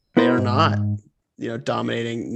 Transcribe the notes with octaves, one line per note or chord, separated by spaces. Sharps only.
B3 E4 A#4 C5
G#2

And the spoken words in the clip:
they are not you know dominating.